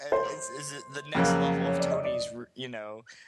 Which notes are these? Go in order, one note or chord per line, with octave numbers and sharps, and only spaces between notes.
C5
F2 C#3 F#3 A#3
C#5
D5
D#5
D5